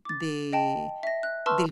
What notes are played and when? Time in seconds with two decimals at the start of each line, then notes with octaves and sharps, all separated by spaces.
0.05 D6 A6
0.53 D#5 G5 A5
1.03 E5 A#6
1.23 F#6
1.46 B4 A5 C6 C#6 E6 F6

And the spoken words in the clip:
de, del